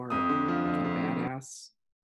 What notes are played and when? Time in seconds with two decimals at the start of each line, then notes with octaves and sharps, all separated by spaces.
0.10 F2 D#6
0.29 D3
0.48 F3
0.66 F2
0.84 F2
1.03 D3